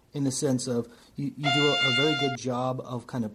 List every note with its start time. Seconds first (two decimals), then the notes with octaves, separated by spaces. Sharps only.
1.44 F5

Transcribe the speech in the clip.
in the sense of you, you do a, a, very good job of kind of